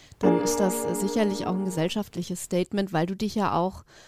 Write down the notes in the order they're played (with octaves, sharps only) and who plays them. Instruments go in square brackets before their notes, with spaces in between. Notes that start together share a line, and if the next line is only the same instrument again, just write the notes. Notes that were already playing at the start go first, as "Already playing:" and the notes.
[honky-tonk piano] A#3 D4 G#4